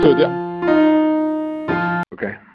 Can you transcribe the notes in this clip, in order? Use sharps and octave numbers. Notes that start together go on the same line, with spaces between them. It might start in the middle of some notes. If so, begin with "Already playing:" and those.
Already playing: F3 F4
F4
D#4
F3 F4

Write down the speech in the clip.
So the, okay.